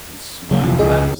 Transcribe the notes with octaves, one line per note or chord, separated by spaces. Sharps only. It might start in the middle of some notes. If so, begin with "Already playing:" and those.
C#3 F#3 A#3
F1 C3 E3 F3
C#2 G#4 D#5